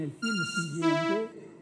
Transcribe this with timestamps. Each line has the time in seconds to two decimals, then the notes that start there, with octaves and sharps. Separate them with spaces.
0.22 F6
0.82 E4